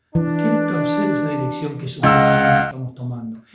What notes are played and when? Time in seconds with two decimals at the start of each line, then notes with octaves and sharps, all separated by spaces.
0.15 E3 D4
2.03 C#2 D#5 F5 F#5 E6